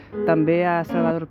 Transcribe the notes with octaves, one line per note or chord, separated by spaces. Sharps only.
G#3 B3
A#3 C#4